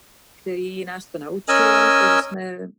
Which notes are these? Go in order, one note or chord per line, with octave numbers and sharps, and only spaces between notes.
C#4 A#4 D#5 G#5 E6